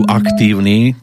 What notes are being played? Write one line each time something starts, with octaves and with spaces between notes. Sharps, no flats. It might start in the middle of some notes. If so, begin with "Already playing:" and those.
Already playing: G#3
E5